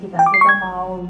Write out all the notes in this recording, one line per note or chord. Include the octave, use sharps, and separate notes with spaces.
G5
D6
C7
C#6
G#6